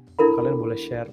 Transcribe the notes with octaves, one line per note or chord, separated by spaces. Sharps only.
D4 E4 A4 A#4 B5